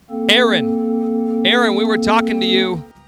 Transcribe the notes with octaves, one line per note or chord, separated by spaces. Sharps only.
A#3 C4 A4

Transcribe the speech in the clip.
Aaron. Aaron, we were talking to you